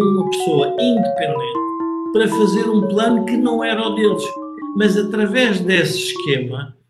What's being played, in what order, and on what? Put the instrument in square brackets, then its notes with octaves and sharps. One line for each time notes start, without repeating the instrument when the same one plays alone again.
[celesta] F#4 D6
G#5
F#4
F#5
F#4
F5
C#5 E5
F5
C#5
F5
A#4
B5
E4 C6
E4
E4
E4 B5
G#4
C#5
F#4 A5
D#4
G5
C#5
D#4 B5
C6
C#5
C6
D#4
D6
D4 C#6
F#4
F#4
A4
F#4
F#4
F4 C#6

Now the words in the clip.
uma pessoa independente para fazer um plano que não era o deles. Mas, através desse esquema,